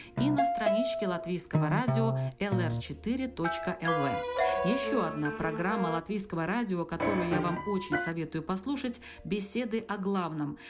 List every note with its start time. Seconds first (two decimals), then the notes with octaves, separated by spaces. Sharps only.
0.17 C2
0.38 F5
0.66 E5
1.55 D#3
1.88 C3
2.52 A#2
3.44 E5 G#5 E6 G6
3.85 B4 F5 D6 G#6
4.37 C5 C#5 E5 F#5
4.84 A3
5.25 G6
5.68 A#3
7.00 A1 D4 E4 C5 C#7
7.31 D3 D#3 G4
7.56 B5
7.92 F4 F#6 B6